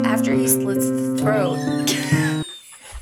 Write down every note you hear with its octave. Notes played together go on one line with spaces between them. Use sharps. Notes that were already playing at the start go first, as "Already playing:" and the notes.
Already playing: A#2 C4
C3
C4
D3
D4
D#3